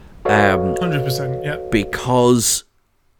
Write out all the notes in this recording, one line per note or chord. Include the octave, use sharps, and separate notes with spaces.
F#4 A4 B4 C#5 D#5 F5